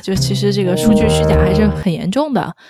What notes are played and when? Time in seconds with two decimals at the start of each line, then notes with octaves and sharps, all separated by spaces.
0.15 C3 E3
0.66 D#3
1.01 D#2 D#4
1.33 D2